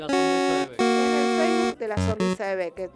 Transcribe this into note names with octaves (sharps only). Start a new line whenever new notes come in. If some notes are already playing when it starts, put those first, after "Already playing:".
C#4 F#4
A#3 F#4
F#2
F#3